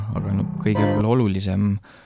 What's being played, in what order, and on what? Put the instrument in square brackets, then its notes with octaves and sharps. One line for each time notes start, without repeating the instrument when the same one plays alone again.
[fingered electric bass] A1 E3 G3
[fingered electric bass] D3 [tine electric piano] D4 C5 [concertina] D#4 F4 B5